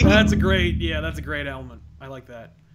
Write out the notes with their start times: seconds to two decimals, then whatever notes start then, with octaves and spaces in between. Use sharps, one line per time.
0.01 D1 E2 G#3 D4